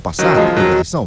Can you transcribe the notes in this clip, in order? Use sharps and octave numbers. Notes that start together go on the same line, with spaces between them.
D#3 F#3
F3 G#3
D#3 F#3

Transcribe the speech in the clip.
passado que teve eleição,